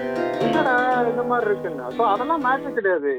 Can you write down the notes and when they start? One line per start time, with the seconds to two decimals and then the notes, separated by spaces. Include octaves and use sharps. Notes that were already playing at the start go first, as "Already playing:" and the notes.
Already playing: C3 B3 G4
0.15 D#4 F4
0.33 D#4
0.40 D3 F3 A3 D4 E4
0.53 C#4 D#4
0.66 D4
0.78 C#4
0.91 D#3 G3 B3
1.40 D#3 G#3 B3
1.91 E3 G#3 B3 D4
2.15 C#4 D#4
2.40 E3 G#3 B3 D4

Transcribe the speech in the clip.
என்னடா இந்த மாதிரி இருக்குன்னு. ஸோ அதெல்லாம் மேட்ரு கிடையாது.